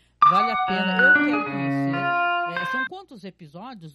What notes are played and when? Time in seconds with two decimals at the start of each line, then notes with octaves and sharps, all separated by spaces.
0.22 D6
0.40 F#5
0.68 F#3
0.99 F#6
1.15 D4
1.33 G#4
1.46 C#3
1.93 F4
2.57 C5